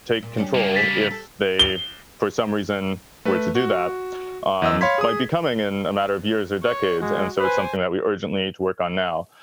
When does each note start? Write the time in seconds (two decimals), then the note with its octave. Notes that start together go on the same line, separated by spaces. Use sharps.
0.23 A#2
0.37 G3 C#4 D4
0.55 C#3 A#3
0.75 A6 B6
1.11 A4
1.59 G7
3.25 A3 B4
3.55 F#4
4.62 E2 D#5 E6
4.81 C#5 F5 B5 C6 G#6 B6
4.98 G#4 D#6
6.63 C#5
7.01 G#3 F#4
7.39 B4 C5 G#5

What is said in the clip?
take control if they, for some reason, were to do that um, might be coming in a matter of years or decades. And so it's something that we urgently need to work on now.